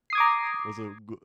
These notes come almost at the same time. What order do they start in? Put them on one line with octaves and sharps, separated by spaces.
C7 D#6 G#6 D6 A#5